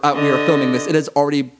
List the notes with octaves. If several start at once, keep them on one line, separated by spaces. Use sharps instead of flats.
D3 D#5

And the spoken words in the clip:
uh, we are filming this it has already